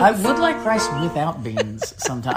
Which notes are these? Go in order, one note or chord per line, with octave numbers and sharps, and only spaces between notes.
A#3 F4
A#3 F4 A4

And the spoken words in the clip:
I would like rice without beans sometimes.